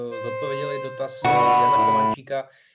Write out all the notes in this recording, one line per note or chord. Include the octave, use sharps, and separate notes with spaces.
C5
D3 F#4 B5
A2